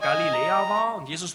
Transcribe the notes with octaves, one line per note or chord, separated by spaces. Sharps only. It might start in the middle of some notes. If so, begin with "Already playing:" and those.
Already playing: D#5 G#5
A#5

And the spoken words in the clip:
Galiläa war. Und Jesus